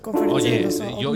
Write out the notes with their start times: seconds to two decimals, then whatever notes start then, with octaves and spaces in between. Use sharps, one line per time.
0.14 D4 D#4 F4 F#4 A4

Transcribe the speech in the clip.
conferencia Oye, de los yo,